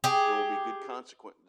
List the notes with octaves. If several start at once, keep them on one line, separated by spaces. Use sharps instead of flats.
G4 G#4